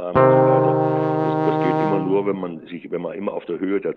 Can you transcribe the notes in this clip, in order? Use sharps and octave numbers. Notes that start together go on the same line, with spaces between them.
C3 D#3 C4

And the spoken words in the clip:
haben und so weiter. Das, das geht immer nur, wenn man sich, wenn man immer auf der Höhe der